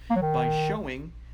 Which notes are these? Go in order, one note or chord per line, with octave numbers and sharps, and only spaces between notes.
A#3
F#3
D#3